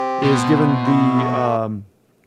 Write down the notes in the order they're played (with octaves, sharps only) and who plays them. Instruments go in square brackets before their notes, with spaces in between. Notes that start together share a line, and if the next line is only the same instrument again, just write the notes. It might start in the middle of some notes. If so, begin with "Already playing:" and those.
Already playing: [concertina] C4 G4
[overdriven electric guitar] B2 [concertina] C5
[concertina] E4
F#4
A3